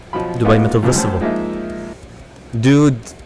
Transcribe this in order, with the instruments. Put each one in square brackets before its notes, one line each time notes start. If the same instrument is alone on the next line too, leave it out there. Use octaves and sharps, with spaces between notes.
[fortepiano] B2 F3 F#3 F4 B5
G#3 A#3 B3 D#4 F4
C2 C#3 F3 G3 G#3
F#2 A2 C5 A5
F3 G#3 A#3 D#4 E5